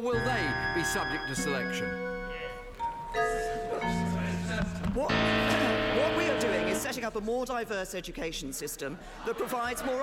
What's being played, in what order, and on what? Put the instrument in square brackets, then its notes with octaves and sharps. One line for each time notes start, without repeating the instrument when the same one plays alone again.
[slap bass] D1 B2 A#3 [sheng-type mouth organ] D#4 F4 G4 [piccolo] G#6
[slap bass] F#3 C4 [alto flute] B4 [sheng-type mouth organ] F#5 C#6
[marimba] A#5
A4 B4 F5 D#6 G#6
F#2 F3 A#3
[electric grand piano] A1 [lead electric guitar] A3 D#4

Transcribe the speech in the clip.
will they be subject to selection? What, what we are doing is setting up a more diverse education system that provides more